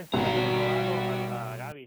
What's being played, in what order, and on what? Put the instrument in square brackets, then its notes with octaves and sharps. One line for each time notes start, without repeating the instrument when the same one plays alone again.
[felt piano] G#1 [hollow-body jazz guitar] B2 [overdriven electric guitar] G3 A#5 [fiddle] F#4